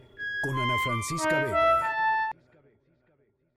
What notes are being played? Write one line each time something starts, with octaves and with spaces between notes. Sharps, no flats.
G#6
C6
D6
D#4
E5
A5